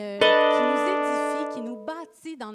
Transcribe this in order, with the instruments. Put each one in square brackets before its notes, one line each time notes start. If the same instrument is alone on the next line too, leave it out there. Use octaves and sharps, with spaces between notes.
[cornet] D4 [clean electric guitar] A4 B4 [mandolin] D#5